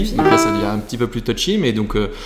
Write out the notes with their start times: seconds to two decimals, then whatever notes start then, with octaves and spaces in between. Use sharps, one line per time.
0.19 D#3
0.25 G4
0.31 E4